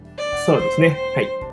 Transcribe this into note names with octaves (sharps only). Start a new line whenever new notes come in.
D5
C5
C5